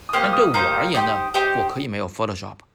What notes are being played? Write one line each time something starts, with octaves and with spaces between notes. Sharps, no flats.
D#6
A#3 D#4 G4 C5 F6
F6
D#6
A#3 D#4 G4 C5 A#5
D#4 G4 C5 D#6
D#4 G4 C5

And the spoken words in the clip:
但对我而言呢，我可以没有 Photoshop，